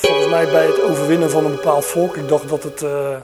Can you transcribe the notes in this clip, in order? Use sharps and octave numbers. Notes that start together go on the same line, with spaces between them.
G4 G#4 B4 C#5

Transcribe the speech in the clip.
Volgens mij bij het overwinnen van een bepaald volk. Ik dacht dat het